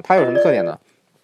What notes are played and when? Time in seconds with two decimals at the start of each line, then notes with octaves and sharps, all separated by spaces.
0.18 F4 A#4 D#5
0.35 D5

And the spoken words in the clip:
它有什么特点呢？